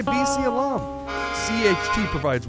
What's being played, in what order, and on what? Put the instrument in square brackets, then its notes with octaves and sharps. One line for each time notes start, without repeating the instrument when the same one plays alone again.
[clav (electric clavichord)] C#4
[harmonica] G#3 A#3